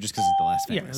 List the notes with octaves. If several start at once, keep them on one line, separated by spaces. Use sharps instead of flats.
G5